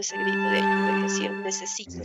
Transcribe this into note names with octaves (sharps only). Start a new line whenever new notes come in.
G3 A5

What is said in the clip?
ese grito de ayuda, el decir, necesito